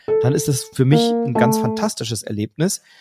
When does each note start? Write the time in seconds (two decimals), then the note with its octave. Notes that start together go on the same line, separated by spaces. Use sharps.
0.08 A4
0.92 A#3
1.35 A3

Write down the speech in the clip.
dann ist es für mich ein ganz fantastisches Erlebnis.